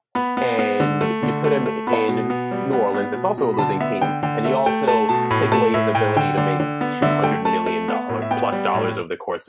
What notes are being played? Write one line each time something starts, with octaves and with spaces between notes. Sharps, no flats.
B3 B5
B3
B3
D3
A3
D3
A3
A3
B3 B5
B2
B3
G3
B3
B3
B2
B2
B5
D3 A5
B3 E5
D3 G5
D3 G5
A3 E5
A3 G5
A3 A5
B2 A5
A2 B5
A3 A5
A2 E5
A2 G5
D3 G5
D3
D3
B3
D3 E5
A3 G5
A3 A5
A3
B3
A2
E5
B3 G5
G3
A2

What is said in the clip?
and you put him in New Orleans, it's also a losing team, and you also take away his ability to make two hundred million dollar plus dollars over the course